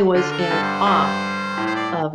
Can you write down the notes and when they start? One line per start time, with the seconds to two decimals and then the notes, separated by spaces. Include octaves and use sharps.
0.15 D3 F4
0.31 A#4
0.38 A4
0.51 G2
0.63 C5
0.86 G2
1.58 A2
1.67 C5
1.76 D5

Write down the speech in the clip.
was in awe of